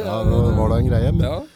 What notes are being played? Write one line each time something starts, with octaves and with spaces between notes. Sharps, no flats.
A1 D2 G2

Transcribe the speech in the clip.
Ja, det var da en greie. Men, Ja.